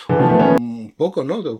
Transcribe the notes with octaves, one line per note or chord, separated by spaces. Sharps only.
D3 E3
D#3 F3
A3 B3
B3 C#4